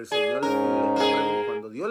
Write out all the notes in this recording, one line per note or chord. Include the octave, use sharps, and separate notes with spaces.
G#4 D5
G#2 C#4 D#4 A#4
A#3 G#4